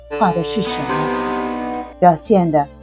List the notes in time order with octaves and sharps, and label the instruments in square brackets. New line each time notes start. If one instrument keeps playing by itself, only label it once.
[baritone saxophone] D3
[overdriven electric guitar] B3 D#4
[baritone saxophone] C3